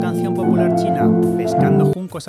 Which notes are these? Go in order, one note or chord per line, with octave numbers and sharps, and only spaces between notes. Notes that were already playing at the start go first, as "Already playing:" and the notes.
Already playing: A#2 F3 A3 G5
A2 F3 A3 F#5
E5
F5
F5
A2 F3 A3 F#5
E5
F5
D3 G3 F#5